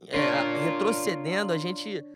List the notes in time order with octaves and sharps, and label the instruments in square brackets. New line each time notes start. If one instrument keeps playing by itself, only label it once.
[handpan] D4 C#5 [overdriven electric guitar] F4 A#4